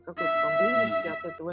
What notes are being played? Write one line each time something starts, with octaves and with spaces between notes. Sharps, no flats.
E5